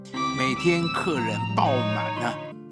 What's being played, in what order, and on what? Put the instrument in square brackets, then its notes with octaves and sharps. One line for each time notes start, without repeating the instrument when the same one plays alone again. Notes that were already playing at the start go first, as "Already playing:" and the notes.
[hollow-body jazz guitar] D2 C4 A#5 [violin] D6 B6
[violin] E6
[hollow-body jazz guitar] A2 F3 [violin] A#5
[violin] D#4 C#5
[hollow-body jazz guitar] B5 C6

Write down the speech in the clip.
每天客人爆满呢。